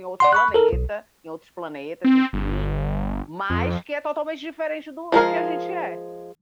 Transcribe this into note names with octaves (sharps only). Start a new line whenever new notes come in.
D5 F#5 C6
B5 C#6 F#6
A4 A#4
B1
C4
G1
F2
F3 G#3 A#4 F5